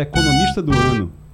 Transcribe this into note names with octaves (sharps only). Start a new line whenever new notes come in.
C#2 F#5
F#1 D2 D3 G4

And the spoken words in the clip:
A economista do ano.